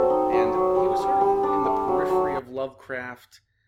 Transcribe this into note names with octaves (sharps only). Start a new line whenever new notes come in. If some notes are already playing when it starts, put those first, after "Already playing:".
Already playing: F#3 C4 A4
D#4
F#3
F#3
G3
G3
G3
D4
A3
F#3
F#3